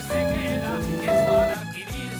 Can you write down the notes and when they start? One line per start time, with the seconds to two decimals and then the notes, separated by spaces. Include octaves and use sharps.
0.10 F2 D5
0.29 A3
0.49 A3
0.68 E3
0.89 E3
1.08 G3 E5
1.27 G3 E5